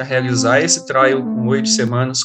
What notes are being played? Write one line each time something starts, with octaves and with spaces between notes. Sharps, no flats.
C4
D4
B3
A3
A3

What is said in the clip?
a realizar esse trial com oito semanas,